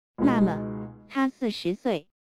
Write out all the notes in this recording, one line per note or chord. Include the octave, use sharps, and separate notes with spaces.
C#2 B2 G#3 D#4